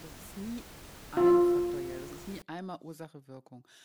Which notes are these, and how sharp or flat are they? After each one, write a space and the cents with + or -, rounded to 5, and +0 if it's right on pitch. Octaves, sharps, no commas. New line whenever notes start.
F4 +5